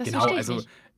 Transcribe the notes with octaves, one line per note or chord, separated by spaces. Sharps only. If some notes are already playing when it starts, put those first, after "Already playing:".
D6 E6 C#7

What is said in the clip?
Das genau, also nicht.